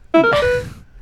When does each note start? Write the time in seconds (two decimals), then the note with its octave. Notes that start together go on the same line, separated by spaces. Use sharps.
0.14 E4
0.24 A#4
0.33 D5
0.42 B4